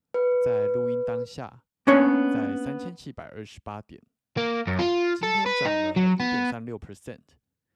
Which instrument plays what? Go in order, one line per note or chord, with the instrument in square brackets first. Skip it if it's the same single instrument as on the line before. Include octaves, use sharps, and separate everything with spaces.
[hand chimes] B4
[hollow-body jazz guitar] A#3 B3 C#4 D4 C#5
[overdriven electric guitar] A#3
F#2
F4
A4
B4
D#4
F#3
B3